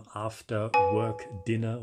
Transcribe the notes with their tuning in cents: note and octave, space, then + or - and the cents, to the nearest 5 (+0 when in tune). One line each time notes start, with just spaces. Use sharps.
B4 +0 G#5 +25 D6 -30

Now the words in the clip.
After-Work-Dinner